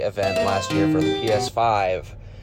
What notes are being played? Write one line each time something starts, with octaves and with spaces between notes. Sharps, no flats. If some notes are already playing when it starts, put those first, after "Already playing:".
E5
A#3
C5
D#3
G4
B2